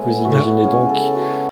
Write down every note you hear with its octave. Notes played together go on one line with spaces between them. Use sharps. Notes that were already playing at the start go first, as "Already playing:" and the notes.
Already playing: A2 G#3 B3 E4
F#4
C#3 G#3 B3 G#4
A4
F#4